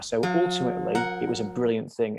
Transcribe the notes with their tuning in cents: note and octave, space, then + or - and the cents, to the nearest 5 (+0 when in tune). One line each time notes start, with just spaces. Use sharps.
F#3 -45 F5 +0
A#4 +0 F#5 +0